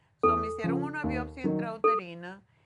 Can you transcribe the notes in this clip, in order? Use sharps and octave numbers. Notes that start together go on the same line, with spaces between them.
E2 A4
C#3 F3
D#2
D#3 F#3
A4